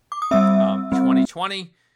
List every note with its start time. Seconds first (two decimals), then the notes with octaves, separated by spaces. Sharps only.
0.12 D6
0.22 D#6
0.31 G3 C4 E5 E6
0.92 G3 C4